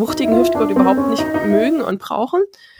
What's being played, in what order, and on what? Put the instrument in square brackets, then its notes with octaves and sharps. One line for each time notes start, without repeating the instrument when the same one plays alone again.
[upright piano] D#4
E4
F4
E4
D4
C4
C#4
D#4
D#4
E4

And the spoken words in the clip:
wuchtigen Hüftgurt überhaupt nicht mögen und brauchen.